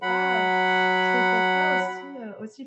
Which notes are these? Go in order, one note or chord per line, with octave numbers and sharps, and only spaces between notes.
F#3 F#5 B5